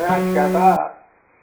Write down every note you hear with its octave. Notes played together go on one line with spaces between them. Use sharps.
F#3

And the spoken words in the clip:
هست.